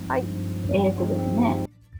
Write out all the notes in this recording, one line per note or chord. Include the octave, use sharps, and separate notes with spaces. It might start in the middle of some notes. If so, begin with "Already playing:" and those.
Already playing: G2 F3 G#3 C4 D#4
G2 F3 G#3
G2 F3 G#3 C4 D#4
C4 D#4
D#4 G4